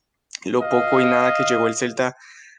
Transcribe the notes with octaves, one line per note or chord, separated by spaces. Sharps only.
D#5 F5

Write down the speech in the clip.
lo poco y nada que llegó el Celta